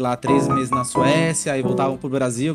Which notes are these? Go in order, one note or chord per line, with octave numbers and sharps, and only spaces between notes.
C#3 E3 G#3 B5
D#6
C#6
C#3 E3 G#3 B5
B2 F#3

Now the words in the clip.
lá, três meses na Suécia, aí voltavam pro Brasil,